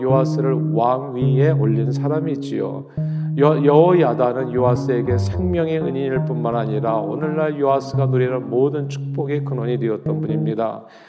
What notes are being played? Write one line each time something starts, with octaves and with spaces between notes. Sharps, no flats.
C#3
D#3
C#3
D#3
D#3
A#2
C3
C#3
G#2
G2
F2
D#3
F3
D#3
C#3
D#3
F3
C3
C3
C#3
D#3
D#3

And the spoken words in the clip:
요아스를 왕 위에 올린 사람이지요. 여호야다는 요아스에게 생명의 은인일 뿐만 아니라 오늘날 요아스가 누리는 모든 축복의 근원이 되었던 분입니다.